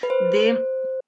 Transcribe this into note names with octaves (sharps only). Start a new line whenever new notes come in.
B4
C5